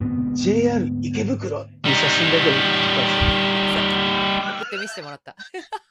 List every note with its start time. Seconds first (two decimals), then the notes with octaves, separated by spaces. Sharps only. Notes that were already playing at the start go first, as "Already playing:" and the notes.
0.01 D2 G#2 B3 C4
1.85 G3 D#4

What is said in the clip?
JR 池袋っていう写真だけを送ってきたんですよ。さっきね、送って見せてもらった。